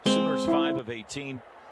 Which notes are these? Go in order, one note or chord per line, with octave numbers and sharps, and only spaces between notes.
G#3 C4
E4